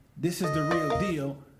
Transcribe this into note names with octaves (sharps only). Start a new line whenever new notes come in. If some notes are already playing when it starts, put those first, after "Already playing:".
A4 D#5
F4 B4 D5
A#4 F5